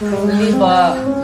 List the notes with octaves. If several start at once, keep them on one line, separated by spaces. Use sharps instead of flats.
G#3
G3
G#3
C4
C#4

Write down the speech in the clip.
либо,